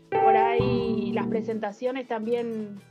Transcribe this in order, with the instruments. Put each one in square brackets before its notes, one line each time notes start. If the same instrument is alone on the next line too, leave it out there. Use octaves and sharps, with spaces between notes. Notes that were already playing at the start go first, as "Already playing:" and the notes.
[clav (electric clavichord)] G4 A4
[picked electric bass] B2 G3 A#3